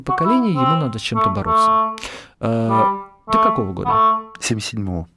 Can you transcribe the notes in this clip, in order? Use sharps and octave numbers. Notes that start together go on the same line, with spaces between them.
F#4
E4
C4
A3
A3
G3
A3
B3
A3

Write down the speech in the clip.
поколение, ему надо с чем-то бороться. Э, ты какого года? 77-го.